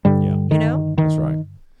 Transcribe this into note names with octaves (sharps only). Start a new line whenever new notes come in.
G2 D3 G3
D#3
D#3